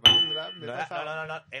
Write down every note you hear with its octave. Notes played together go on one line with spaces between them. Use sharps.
F#7